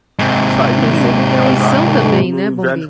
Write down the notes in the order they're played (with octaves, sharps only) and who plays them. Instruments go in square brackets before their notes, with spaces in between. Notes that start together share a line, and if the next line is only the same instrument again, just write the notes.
[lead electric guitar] G#2 C3